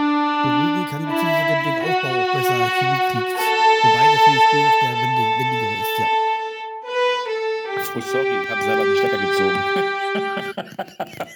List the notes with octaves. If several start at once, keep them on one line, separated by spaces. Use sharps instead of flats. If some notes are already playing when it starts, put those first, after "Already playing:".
Already playing: D4
E4
F#4
A4
A4
B4
A4
G4
G4